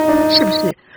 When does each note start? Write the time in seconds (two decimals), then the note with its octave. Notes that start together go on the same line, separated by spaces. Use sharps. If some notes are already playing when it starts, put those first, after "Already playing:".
Already playing: D#4
0.08 D4